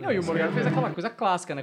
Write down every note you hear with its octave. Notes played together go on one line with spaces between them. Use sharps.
D3 D#3 G3 E4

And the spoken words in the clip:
Não, né? e o Isso Morgado fez aquela coisa clássica, né?